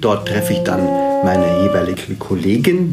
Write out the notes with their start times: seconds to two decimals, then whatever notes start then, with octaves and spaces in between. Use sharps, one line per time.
0.18 F3
0.66 C#4
1.33 D5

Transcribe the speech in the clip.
Dort treffe ich dann meine jeweilige Kollegin.